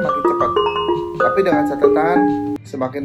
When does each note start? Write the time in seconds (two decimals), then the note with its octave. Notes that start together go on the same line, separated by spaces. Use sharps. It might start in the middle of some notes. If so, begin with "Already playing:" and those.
Already playing: C5
0.09 D6
0.25 F4 D#6
0.41 D6
0.56 G#4 C6
0.66 A#5
0.76 C6
0.88 F4
1.20 C5 D#6
1.52 D4
1.84 G#4
2.16 D4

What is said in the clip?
makin cepat. Tapi dengan catatan semakin